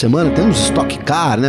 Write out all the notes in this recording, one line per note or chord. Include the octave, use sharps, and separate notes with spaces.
D2 G#2 B2 C#4 F4 G#4